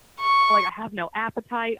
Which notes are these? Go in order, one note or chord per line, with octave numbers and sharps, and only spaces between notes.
C#6